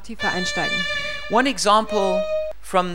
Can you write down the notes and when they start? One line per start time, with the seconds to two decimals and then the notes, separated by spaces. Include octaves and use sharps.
0.20 D5
1.88 D#5